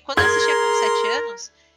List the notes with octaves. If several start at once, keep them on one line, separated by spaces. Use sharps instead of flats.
G#4 A#4 C6 G#6